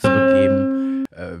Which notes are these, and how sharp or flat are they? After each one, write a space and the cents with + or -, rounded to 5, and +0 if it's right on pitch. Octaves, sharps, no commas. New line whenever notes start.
C4 +40